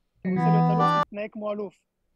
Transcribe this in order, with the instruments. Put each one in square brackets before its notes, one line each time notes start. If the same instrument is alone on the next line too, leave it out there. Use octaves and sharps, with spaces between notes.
[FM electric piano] F#3
[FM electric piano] E3 [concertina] B3
[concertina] D4 G4 D5